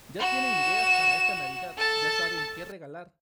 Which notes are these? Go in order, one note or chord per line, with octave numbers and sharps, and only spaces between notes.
F#4 E7
A4 A5